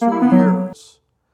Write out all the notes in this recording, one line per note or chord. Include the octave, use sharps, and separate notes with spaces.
A#3
E4
B3
F#3